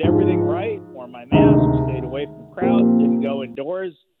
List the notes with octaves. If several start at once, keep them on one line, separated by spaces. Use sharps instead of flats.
G#2 F3 G#3
D2 C3 D#3 G#3 D#4
A#2 F3 C4 G4 A#4